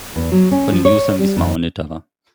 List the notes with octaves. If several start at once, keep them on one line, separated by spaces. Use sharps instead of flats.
E2
F#3
C#4
F3
C#5
G3
F2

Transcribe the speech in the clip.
Von den Usern wissen wir auch nicht, aber